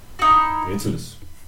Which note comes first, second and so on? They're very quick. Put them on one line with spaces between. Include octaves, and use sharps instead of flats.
F#4 D#4 E4